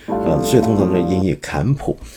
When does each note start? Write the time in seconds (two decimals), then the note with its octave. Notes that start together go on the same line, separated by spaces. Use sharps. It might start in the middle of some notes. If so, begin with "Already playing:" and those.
0.08 A2 G3 A3 D4 F4
0.26 F3
0.43 A3
0.62 A2 G3 A3 F4
0.79 F3
0.97 D3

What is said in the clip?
呃，所以通常叫音译坎普，